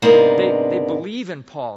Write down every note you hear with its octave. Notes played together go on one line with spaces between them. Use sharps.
G#2 C3 G#3 A#3 B3 D4